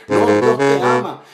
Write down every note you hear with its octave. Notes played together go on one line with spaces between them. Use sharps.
G#2
G#2
B2
C#3
B2